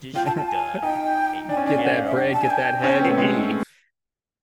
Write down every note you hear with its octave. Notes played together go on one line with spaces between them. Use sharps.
F4 G5
A5
A5
G#5
D#4 G5
D4 G#5
C#4
D4 G#5
F5
F#5
F5
E5
D4 G5
A5
G#5
G5
C#4
C4
B3
A3
G#3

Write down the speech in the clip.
this shit done and Get it that bread, get with. that head, and leave.